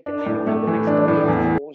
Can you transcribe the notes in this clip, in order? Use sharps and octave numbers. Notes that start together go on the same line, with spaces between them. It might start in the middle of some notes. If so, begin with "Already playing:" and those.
D4
A2
A3
E3
D4
A2
E2